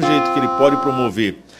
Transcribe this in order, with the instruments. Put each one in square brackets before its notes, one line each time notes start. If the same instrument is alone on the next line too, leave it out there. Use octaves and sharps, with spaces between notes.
[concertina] C4 [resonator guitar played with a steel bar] F4